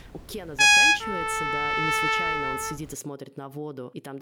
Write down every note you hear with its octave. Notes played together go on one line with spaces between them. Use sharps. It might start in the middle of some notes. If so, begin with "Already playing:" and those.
G#5
A4